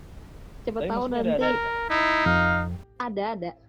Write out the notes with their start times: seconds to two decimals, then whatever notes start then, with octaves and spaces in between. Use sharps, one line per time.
1.42 A#4
1.90 D#4 E4
2.26 F2 F5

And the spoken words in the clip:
Coba tahu nanti ada, ada, ada ada.